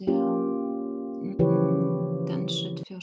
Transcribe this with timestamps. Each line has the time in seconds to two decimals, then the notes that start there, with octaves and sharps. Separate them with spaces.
0.07 A#3 C#4 F4 G4
1.39 C#3 E3 F3 G4 B4 C#5